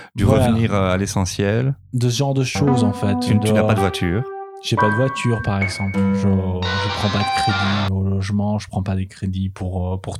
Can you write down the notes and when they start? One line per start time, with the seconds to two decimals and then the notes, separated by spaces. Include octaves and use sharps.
0.22 F#1 A2 D3 A#3
2.55 G2
2.67 B3
3.78 G4
4.77 B5 C#6 G6
5.62 C#7
5.94 G2
6.63 B4 A#5
6.90 G4 C6
7.21 G5
7.49 A#4 D5
7.62 C2